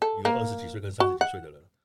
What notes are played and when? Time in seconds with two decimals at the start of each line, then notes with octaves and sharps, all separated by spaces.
0.02 A4
0.25 A#3
1.00 F#4
1.21 F#5